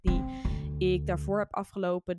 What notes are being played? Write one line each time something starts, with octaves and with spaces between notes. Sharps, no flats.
C4
D2